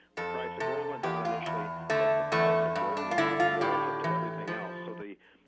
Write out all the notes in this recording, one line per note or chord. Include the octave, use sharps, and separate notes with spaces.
F2 A4
C3 A4
E2 G4
F4
E2
D3 A3
E2 A3
G2
D4
F4
D3 E4
F4
A2 G4
E3
F3